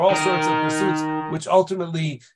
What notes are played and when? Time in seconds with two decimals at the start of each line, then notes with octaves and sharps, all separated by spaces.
0.10 D#3 A#4